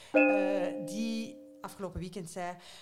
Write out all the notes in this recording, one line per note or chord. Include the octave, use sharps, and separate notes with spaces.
D4 C5 D#5 D#7 E7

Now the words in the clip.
eh, die afgelopen weekend zei...